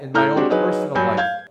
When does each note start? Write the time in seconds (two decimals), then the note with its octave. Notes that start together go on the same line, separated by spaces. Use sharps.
0.14 A2 A4 A#5 F6 G6
0.36 G#3 C4 D4 F#4 G4
0.50 F#3 D#4 G#4 B4
0.95 G2 F#3 G#5 G6
1.17 F5 G6 G#6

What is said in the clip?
in my own personal life,